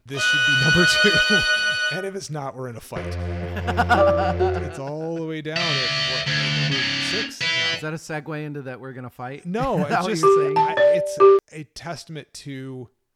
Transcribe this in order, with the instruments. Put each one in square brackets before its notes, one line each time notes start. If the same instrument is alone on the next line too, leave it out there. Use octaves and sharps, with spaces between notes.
[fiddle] D#5 F#6
[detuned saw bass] F2
[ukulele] E4 D5
F#4
[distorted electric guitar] D5 E5
D2
C#4 D#4
E4 B4
[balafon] G4
A5
D5
G4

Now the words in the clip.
This should be number two. and if it's not, we're in a fight. it's all the way down at what at number six now. Is that a segue into that we're gonna fight? no, Is it's what just you're saying? I, it's a testament to